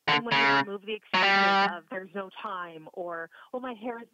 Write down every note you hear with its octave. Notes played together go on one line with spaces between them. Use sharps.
D3
C#3
F#3
G3